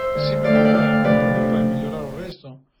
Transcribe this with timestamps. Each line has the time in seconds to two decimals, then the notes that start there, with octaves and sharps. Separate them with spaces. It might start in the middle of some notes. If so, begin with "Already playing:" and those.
Already playing: C5 E5
0.15 D2 D3 A3
0.44 D2 D3 A3 D5 F5
0.55 E5 G5
0.64 D5 F5
0.74 D2 D3 A3 D5 F5
1.04 C3 F3 A3 D4 B4 D5
1.34 C3 F3 A3 D4